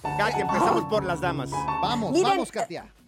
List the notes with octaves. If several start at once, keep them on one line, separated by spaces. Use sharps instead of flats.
D2 D3 F#5 A5
G#5
F2 C#3 F#5 A5
A5 C#6
F#2 D3 A5 C#6
D2 C#3
C#2 C#3
D2 C#3 G#5 B5
A5 C#6
F#2 D3
D3